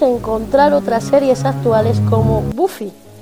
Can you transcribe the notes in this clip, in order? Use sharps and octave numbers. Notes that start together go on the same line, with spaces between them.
G#1
G3
C#3
C#3
G#2
C#2